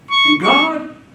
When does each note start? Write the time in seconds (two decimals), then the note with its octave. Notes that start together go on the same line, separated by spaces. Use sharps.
0.11 C#6
0.44 C#6